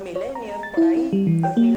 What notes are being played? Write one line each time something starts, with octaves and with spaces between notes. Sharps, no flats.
C#5
A#5
A6
E4
E4
G3
E3
G5
A#3